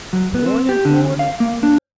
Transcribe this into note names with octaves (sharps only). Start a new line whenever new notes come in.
F#3
B3
C4
G4
D3
D2
F5
A#3
D4